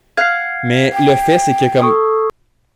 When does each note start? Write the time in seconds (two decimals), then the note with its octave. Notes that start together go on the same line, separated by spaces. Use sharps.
0.17 F5 F#5 G#6 C7
0.93 G5
1.82 A4 C#6 D#6